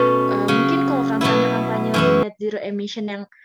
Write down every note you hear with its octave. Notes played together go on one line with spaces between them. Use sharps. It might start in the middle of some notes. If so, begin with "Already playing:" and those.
Already playing: B2 A3 C#4
C#3 F#3 C#4
B2 F#3 B3 E4
F#2 E3 C#4 E4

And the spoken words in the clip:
Uh, mungkin kalau kampanye-kampanye net zero emission yang